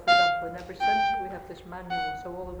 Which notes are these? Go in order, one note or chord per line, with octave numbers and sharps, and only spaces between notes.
F5
G5
F#5